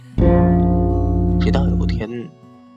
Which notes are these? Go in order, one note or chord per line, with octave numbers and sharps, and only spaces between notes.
A#1 F#2 F3